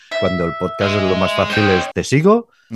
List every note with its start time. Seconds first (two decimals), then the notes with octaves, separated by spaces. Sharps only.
0.11 E5
0.81 G#3
1.50 C#4 C5 D#5 G5